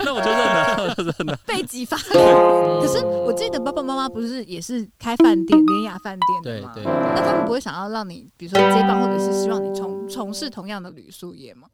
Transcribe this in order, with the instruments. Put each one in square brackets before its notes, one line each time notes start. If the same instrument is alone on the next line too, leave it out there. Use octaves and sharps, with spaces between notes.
[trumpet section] A#4 C#5 E5 F5 G5
[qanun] F3 G#3
[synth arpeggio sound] E4
D#4
D#6
B5
[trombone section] G#1 C#3 F3 C4 D4 E4
[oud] G3 B3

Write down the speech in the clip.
那我就认了，认了。背脊发凉。可是我记得爸爸妈妈不是也是开饭店、联雅饭店的吗？对对对。那他们不会想要让你，比如说接棒，或者是希望你从从事同样的旅宿业吗？